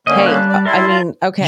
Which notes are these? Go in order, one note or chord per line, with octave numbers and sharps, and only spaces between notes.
D3 A#3 C#4 D#5
G3 A5 F#6
D5
G3 E4 A#4 A5 C6
F4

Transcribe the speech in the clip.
Hey, uh, I mean, okay.